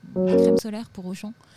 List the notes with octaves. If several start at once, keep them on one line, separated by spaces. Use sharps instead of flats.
F#3
A#3 C#4